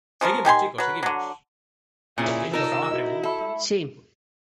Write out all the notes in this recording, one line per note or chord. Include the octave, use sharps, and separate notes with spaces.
C#3 F3 F4 A#4
D#3 G4 G#5 C6
F#3 B4
D3 F#3
A#2 C#4 E4 G#4 G#5
D#4 F4 A#4 A5 E6
E4 F#4 D#5
A4 E5 B5 C#6